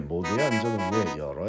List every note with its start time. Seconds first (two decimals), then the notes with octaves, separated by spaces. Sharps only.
0.23 B3 D#4
0.37 C#4 E4
0.51 C#4 E4
0.64 C#4
0.77 C#4 E4
0.91 B3 D#4
1.05 B3 D#4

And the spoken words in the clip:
모두의 안전을 위해 여러